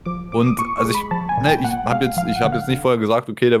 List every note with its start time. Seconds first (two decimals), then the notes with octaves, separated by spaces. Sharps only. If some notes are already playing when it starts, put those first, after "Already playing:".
0.05 F3 D6
0.32 A#2 D6
0.40 D#6
0.47 D6
0.58 A#2 C#6
0.77 C#6
0.85 G#3
0.95 B5
1.11 F3 A5
1.29 G#5
1.37 A#2
1.47 G5
1.64 A#2 F#5
1.91 G#3 F5
2.17 F3 F5
2.36 F#5
2.44 D3
2.52 F5
2.71 D3